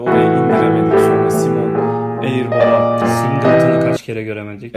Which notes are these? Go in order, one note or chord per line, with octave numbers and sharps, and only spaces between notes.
A2 E3 F#4
A2 E3
A2 E3 G4
A2 E3
A#2 G#4
A#2
D#5
A#2 D5
A#2
C3 E3 D#5